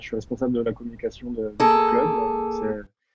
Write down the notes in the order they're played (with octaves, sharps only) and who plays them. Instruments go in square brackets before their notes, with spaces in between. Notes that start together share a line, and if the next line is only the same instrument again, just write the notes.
[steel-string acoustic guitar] A#3 G#4 A4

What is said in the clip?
Je suis responsable de la communication de, de tout le club. Donc c'est,